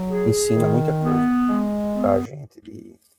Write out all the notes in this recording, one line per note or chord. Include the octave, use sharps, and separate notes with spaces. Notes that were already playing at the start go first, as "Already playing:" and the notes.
Already playing: F#3
G#4
D#3
B3
G#3
B3